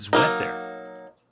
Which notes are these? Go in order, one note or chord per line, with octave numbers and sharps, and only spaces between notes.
F#3 A#3 D#4